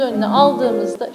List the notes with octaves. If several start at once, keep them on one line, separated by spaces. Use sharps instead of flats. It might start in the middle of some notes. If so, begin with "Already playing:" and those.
G#3 C4
F3
A#3 C#4 F4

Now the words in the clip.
önüne aldığımızda